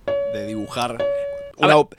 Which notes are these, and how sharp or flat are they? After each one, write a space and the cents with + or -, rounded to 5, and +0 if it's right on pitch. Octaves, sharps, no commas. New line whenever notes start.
C#5 +30
C#5 +35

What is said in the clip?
de dibujar. Una ver.